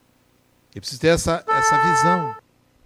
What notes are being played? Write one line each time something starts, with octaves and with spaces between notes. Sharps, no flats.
A4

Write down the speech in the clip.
E precisa ter essa, essa visão.